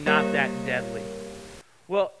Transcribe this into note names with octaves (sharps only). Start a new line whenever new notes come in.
G3 A#3 G4 A#4 C#5 F5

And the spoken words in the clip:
not that deadly. Well,